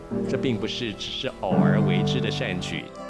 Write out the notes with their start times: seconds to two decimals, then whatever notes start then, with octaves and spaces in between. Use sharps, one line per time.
0.11 A#2 G3 A#3 D4
1.51 G1 G2 D3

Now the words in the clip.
这并不是只是偶尔为之的善举。